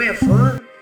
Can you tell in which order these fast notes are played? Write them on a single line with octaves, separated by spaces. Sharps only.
C4 G3 C3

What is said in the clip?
é vã,